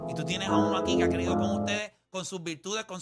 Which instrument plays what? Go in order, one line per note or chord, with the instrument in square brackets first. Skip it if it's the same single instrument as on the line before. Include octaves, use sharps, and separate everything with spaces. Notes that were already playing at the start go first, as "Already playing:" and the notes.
Already playing: [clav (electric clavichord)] E3 A3 C4 F4 G#4
[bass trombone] G#2 [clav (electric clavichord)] A3 E4 G#4 B4
[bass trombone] F2
[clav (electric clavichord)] G#2 G#3 D4 F4 A4